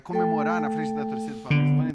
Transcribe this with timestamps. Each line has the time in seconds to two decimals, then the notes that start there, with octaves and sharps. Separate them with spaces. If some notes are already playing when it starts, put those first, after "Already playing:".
0.11 A3 A4 G5
1.50 D3 B3